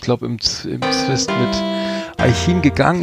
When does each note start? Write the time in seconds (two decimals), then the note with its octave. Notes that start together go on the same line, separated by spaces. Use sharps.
0.82 D#3 B3 C4 D5 G5
1.28 G3 E4 F4
2.19 F2 A#3 D#4 E4 G4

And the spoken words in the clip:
glaube, im, im Zwist mit Eichin gegangen.